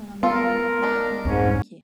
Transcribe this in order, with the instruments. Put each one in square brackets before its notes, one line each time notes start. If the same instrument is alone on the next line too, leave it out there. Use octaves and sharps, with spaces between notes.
[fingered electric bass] B3 [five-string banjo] F4 A4 [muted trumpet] A#4
[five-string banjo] D4 D#4
[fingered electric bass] C2 F2 [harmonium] G#2 [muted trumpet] C#4